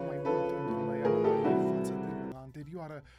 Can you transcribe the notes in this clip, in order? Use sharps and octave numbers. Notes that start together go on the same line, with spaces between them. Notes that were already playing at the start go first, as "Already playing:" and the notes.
Already playing: C#3 F3 B4 C#5
C#3 F3 A4 B4
A2 F3
A2 F3 G#4 A#4
G4 A4
C3 E3 G3 E4 F#4